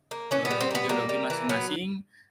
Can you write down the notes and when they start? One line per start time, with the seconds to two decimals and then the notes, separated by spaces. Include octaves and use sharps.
0.11 A#3
0.31 E3 C#4
0.45 B3
0.51 G3
0.61 C4
0.71 A#3
0.75 B3
0.89 G3 A#3
1.09 G3
1.30 E3
1.49 F#3 B3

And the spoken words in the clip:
uh, ideologi masing-masing